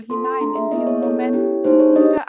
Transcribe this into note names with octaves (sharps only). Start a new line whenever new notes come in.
C4 F4 A4 C6
C6
D4 F4 G#4 A#5
E5
B3 E4 G#4 D#5
C#5
B3 E4 A4 C#5
C#4 E4 G4
A#3 D#4 G#4 C5
C#5
D4 G4 D#5